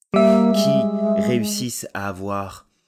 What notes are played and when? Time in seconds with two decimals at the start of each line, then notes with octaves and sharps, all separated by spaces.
0.14 G3 A#3 E5
0.54 G#3